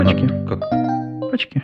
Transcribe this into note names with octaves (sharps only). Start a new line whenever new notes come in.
G2 D3 G3 B3 D5
D#5
B2 B3 D#4 F5
F5
G5
C5